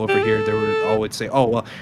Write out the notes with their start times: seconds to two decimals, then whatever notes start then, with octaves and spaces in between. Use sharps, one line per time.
0.09 G4
0.23 A4